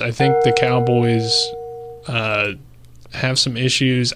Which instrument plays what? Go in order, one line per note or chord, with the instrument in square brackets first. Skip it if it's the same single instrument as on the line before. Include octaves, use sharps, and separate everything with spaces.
[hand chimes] A#4 F#5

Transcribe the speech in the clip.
I think the Cowboys uh, have some issues.